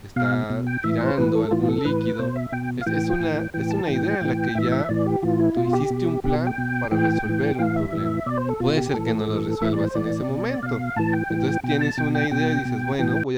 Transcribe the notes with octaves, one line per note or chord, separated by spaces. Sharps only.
B2 F5
B2
G5
A2 E3 E5
C5
A2 E3 B4
A4
A2 E3 F4
A4
A2 E3 B4
B2 C5
E5
B2 G5
F5
A2 E3 G5
A2 E3
A2 E3 G5
A5
A2 E3 G5
A2 E3
A2 E3 E5
E5
A2 E3 D5
G4
A2 E3 F4
E4
B2 F4
G4
B2
B2 G4
G5
B2
A2 E3 G5
A2 E3
A2 E3 F5
E5
A2 E3
B2 D5
C5
A4
B2 F4
G4
A2 E3 A4
A2 E3
A2 E3 E5
D5
C5
A2 E3 D5
B2
B2 F5
A2 E3 A5
G5
A2 E3
B2 G5
A5
B2 G5
G5
B2 G5
B2
A2 E3 G5